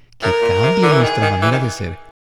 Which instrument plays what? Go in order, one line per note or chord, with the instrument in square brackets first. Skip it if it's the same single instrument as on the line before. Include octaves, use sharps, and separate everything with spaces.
[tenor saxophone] A2 [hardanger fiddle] A#4
[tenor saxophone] A#2
C3
D3
E3
[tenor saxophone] D#3 [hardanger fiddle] G#4
[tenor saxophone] D#3
E3
D#3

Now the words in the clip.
que cambie nuestra manera de ser,